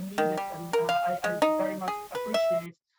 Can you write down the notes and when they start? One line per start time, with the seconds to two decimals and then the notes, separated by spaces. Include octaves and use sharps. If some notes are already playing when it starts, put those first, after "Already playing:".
0.18 D#3
0.37 G3
0.73 A#4
0.89 F5
1.24 G#3
1.42 D#4
1.88 G#4
2.15 B4
2.34 E5